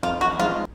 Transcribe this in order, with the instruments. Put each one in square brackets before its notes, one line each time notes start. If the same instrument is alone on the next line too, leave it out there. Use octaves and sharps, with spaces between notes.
[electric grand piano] F2 [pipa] F4
[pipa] F#4
[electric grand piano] F3 G#3 D#4 [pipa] F4